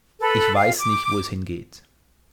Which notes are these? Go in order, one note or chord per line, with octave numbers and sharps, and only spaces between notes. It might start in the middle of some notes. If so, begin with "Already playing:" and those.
A4 B4
F5
D6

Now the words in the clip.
ich weiß nicht, wo es hingeht.